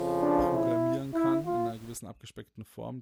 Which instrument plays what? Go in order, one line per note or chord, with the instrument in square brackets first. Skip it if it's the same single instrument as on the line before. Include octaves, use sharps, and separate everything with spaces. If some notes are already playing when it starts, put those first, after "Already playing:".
Already playing: [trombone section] F2 C#3 F3
D4
E4
E4
F4